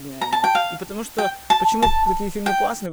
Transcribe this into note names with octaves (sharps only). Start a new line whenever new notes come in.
A#5
A5
G5
F5
G5
A5
A5
G5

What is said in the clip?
дней о нем. И потому что... Почему такие фильмы классные?